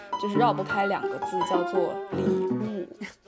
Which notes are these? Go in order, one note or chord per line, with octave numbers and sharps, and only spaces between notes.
B5
D3
F6
G4
G#5
B5
F4
G4
F#1
F#3
B2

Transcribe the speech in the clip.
就是绕不开两个字，叫做礼物。